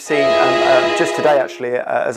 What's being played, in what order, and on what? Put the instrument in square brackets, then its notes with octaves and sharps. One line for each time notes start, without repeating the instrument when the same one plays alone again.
[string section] E4 F4 G#4 B4 D#5 E5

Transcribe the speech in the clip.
seen, um, uh, just today actually, uh, as